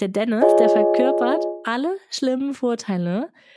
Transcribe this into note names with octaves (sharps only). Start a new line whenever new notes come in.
F4 G#4 C#5 D#5 G#5